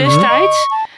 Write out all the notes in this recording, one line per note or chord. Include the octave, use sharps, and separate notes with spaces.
D5 C#6
D#5
A5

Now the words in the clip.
destijds.